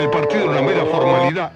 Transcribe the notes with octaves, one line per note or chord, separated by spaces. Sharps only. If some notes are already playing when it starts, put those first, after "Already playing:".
Already playing: D3
C#3
B2
C3
C#3
D3
D#3
E3
F3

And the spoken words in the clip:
el partido era una mera formalidad.